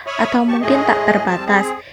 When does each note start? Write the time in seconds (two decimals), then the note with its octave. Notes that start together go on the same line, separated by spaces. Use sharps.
0.06 C#5 E5 B5 C#6 D#6 F6
0.48 G4 A5 C#6
0.61 A2 G#3 A3 G#4 D#5
1.27 G3 C4 A5
1.46 C4 G#4